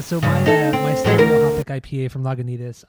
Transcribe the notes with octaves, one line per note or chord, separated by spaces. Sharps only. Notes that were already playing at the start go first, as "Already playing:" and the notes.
G2 C#3
D#4 A4
C4
A2 F#3 G#3
D2 A#4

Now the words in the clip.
So my uh my stereo hopic IPA from Lagunitas.